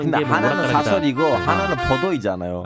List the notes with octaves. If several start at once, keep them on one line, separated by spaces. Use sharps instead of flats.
D4
F4
G4
F4